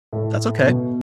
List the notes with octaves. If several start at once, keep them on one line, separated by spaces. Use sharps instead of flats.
A2
B2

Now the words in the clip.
that's okay.